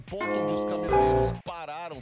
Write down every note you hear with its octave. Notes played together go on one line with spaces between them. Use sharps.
G#2 F4
A#1 C3 G4 B4 G#5